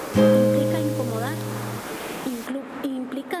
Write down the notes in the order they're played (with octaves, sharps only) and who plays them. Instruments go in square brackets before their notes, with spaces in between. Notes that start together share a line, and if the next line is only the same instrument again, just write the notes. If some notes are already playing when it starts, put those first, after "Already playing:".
[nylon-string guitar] A#2 G#3 D#4 C5